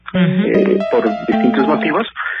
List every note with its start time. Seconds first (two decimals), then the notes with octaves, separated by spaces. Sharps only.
0.15 F#3
0.54 G3 D#5
0.80 E5
1.06 F5
1.32 A3 G5
1.59 G#5